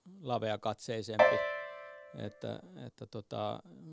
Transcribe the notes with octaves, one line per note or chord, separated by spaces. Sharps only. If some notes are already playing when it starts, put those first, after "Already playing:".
C5 D5 E5